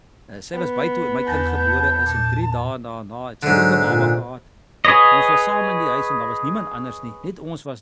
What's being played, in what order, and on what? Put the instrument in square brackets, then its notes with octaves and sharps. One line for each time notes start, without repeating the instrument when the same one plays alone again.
[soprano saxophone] B3
[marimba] E2 A6 A#6 [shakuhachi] A5 [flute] G6
[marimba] A#2 [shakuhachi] A5
[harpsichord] G#2 D3 [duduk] F#3
[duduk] A#2
[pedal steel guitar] G#4 B4 C#5 D#5